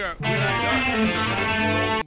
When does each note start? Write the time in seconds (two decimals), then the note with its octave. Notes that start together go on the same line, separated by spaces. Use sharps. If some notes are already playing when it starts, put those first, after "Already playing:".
0.20 D3
0.25 C3 A3
0.37 C3 G3
0.48 A#2 A#3
0.59 G2 A#3
0.70 F2 C4
0.81 C4
0.85 E2 A#3
0.93 A3
1.00 F2
1.04 F3
1.14 G2 A3
1.26 A2 A#3
1.31 G3
1.37 G2 A3
1.47 F2 A3
1.59 G2 A3